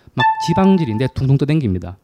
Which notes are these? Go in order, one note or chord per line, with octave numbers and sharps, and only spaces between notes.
A5